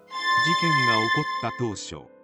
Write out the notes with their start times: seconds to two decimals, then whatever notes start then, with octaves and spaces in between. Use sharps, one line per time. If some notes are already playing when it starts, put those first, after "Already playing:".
0.12 C6 A6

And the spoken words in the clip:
事件が起こった当初